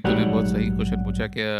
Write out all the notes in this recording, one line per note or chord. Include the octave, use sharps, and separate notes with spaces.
A#1 G#2 F#3 G3 F#5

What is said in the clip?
तूने बहुत सही क्वेश्चन पूछा कि